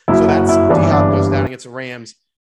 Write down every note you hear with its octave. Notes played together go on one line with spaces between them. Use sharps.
F#1 F#2 F#3 E4
F#4
E4
G1 G2 E3 G3 D4
E4
D4